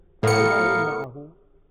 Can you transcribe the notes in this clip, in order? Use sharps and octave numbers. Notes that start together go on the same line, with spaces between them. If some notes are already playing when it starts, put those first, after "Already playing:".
A2 B3 A4 A#4 F5 C#7